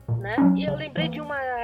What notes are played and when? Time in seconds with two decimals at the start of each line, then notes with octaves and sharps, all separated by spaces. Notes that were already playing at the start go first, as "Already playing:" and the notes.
0.08 A#2
0.38 F#3 C#4
0.68 C#3
0.97 E3 A#3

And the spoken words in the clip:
né? E eu lembrei de uma,